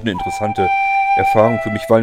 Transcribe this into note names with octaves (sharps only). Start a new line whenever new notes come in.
B5
G5
G5
E5